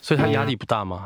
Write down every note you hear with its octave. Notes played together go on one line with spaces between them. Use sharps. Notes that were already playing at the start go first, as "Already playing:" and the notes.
A2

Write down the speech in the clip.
所以它压力不大吗？